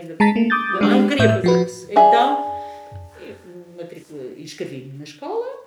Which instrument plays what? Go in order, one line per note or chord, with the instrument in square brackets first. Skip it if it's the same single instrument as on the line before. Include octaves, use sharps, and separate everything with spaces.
[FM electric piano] G#3 A5 A#5 A6 B6
A3 A#3
D6 D#6 G6 A6
G#3 D4 G4
A2 E5 G6
F3 F#4 B4
[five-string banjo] D4 G#4 E5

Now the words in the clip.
Ainda, não. queria fazer isso. Então, inscrevi-me na escola,